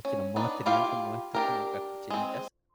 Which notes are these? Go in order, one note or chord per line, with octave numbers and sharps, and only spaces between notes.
C#4
B3 D4 D#4
E4 F4 G4 F5
D4 G4 A#4
G#3 C4